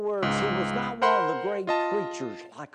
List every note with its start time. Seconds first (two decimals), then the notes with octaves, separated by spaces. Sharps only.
0.22 C#2 G#2
1.02 A#4 C5 F#5 B5 C6
1.67 F4 D#5 A5